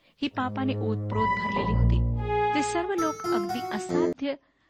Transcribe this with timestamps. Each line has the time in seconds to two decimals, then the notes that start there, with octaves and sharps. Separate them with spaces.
0.33 G#2
1.16 B5
1.63 A#1
2.19 G#4
2.98 A4
3.24 F4
3.49 F#4
3.89 F2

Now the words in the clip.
ही पापाने ओतप्रोत भरलेली होती. ते सर्व लोक अगदी असाध्य